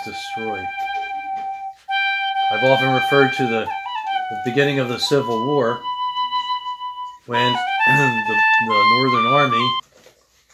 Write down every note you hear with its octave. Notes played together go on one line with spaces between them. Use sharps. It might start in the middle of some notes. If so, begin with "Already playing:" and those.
Already playing: G5
G5
G5
A5
G5
B5
A5
G5
F#5
G5
B5
B5
F#5
G5
A5
A5
C6
C6
D6
D6
C6